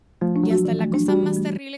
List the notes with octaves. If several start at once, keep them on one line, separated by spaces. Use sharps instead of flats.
F3 A3
D4
F#3
F#4
E3
A3
D4
G3 F#4
E3
A3